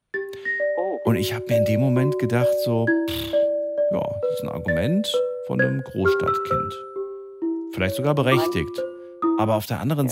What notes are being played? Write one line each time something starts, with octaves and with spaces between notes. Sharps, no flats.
G4 A6
A#6
D5
F#4
D5
F#4
D5
E4 G#6
D5
D5
B4
D5 A6
B4
C5 G#6
G4 F6
E6
C5 E6
G4
E4
C#5
F4 D6
C5
E4 D#6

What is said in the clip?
Oh. Und ich habe mir in dem Moment gedacht, so, pff, ja, das ist ein Argument von einem Großstadtkind. Vielleicht sogar berechtigt. Aber auf der anderen ja.